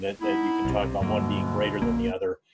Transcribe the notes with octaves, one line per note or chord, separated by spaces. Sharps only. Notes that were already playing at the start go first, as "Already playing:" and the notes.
B3 D#4 E4
B1 C3
D2 G2 B2 D3 F#3 A#3
A#1 A#2 A#3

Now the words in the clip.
that, that you can talk about one being greater than the other.